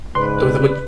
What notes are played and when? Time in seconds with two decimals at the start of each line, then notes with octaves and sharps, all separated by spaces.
0.15 G#2 C#3 B4 D5 C6 F#6